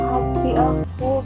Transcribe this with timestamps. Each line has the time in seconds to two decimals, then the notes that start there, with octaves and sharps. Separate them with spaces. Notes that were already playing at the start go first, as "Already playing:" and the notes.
Already playing: C3 F5
0.14 G4
0.22 C3
0.36 F4
0.50 D#3
0.57 D#4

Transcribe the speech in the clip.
hati aku